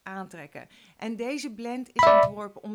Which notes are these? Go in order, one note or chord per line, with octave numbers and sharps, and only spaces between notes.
D5 E5 B5